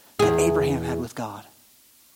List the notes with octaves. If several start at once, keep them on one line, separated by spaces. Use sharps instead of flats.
E2 G#4